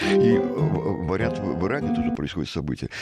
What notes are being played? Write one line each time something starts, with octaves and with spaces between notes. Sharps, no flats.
G3 A3 C4 D#4 F4 G4
B3 C4 D4 G4 B4 C#5
D3 D#3 G#3 E5
A#4
F3 G#3 B3 G#4 C5 G#5
A#3 B3 A4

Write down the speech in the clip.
И э, вариант в Иране тоже происходит событие.